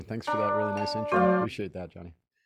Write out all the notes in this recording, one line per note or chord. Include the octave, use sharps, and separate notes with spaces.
D4 A#5
A5
F#3 A3 F#4 C5 D5 F5